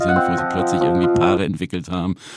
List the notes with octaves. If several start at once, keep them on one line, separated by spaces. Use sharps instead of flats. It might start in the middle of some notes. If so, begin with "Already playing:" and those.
Already playing: F4 D#5
F#5
C4
F3
F3
F3
F4